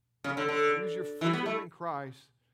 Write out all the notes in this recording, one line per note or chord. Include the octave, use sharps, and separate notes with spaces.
C#3
D3
D3
E3
B3
A3